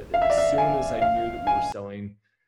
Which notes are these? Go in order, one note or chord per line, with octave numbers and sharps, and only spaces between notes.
F5
E5
D5
E5
G#5
F5
G#5